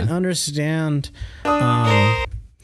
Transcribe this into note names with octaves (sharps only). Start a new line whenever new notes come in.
D4 D#6
A#4 C5